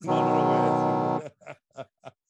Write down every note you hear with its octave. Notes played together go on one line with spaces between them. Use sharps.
B2 D#3 F#3